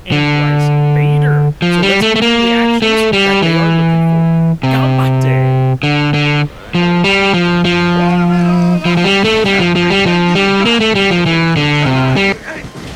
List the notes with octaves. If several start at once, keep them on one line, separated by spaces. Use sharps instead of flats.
D3
F3
G3
A3
A3
A#3
A3
G3
E3
C3
D3
D3
F3
G3
F3
F3
F3
F3
G3
A3
G3
F3
F3
G3
F3
G3
A#3
A3
G3
F3
E3
D3
C3
G3